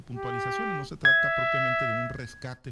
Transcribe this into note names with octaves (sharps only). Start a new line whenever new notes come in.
G4
E5 G#6